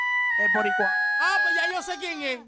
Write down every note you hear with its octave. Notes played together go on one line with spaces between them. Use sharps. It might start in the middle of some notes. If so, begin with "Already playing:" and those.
Already playing: B5
A#5
F#5
G#5
G#5